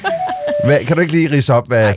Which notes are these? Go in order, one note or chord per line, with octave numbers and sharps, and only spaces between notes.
E5
F#5
F#5
D5